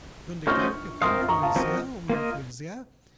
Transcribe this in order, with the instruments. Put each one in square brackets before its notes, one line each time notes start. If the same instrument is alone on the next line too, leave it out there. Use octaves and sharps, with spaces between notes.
[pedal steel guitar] A3 C#4 F#4 C5 D#5 [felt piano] C#6 F6
[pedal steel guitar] C4 F4 A#4 F5 [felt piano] C6 D#6
[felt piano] A#5 C#6
F5 A5
[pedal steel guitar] F3 C4 F#4 A#4 D#5
A#3 F4 A#4 D#5